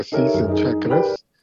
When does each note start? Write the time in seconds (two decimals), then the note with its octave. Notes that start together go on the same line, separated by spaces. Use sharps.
0.12 D#4 G4 A4 A#4 C#5 E5
0.34 F#2
0.49 D#4 G#4
0.90 G4 A#4 B4 D5 G5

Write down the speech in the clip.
Asís, en Chacras.